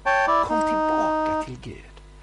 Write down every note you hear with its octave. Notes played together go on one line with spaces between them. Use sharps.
C#5 G5 A5
E4 D5
D#4